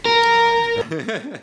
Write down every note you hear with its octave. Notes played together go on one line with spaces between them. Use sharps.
A#4